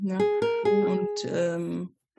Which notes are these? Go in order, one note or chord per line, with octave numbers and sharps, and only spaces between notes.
G#4
A#4
G#4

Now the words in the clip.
Ne? Ja. Und ähm,